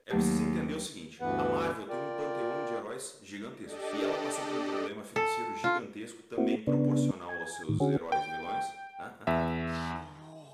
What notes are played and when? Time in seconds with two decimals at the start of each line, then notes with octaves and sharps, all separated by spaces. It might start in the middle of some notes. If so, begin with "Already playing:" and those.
0.11 D#2 F#3 A3 G4
1.21 D2 G2 E3 B3 B4 F#5
1.89 F4 A#4 D5 G5
3.64 D4 G4 A4 D5 D#5
5.16 A4
5.64 F4
6.38 A#3 C4 E4 F#4
6.67 C#3 B3 D4
7.29 G#5
7.69 A2 D#3
7.80 D3 C#4 F#4 G#4
8.12 G5
9.27 E2 E5